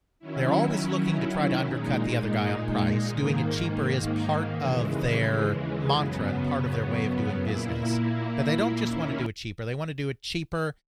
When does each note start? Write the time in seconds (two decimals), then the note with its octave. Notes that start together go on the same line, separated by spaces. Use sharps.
0.19 D#3 F#3 C#4 E4
1.64 A#2 G#3 D#4
3.07 G#2 D#3 A#3
4.51 D#2 C#3 E3 G#3
5.94 F#2 C#3 F#3 B3
7.39 A#2 A#3 E4
8.82 D#2 D#3 A#3 C#4 E4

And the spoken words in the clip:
They're always looking to try to undercut the other guy on price. Doing it cheaper is part of their mantra and part of their way of doing business. But they don't just want to do it cheaper, they want to do it cheaper